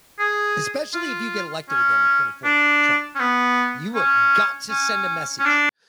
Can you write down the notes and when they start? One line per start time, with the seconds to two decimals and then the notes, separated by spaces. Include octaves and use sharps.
0.19 G#4
0.94 F4
1.69 C#4
2.44 D4
3.15 C#4
3.20 B3
3.95 C#4
4.70 C#4
5.39 C#4
5.45 D4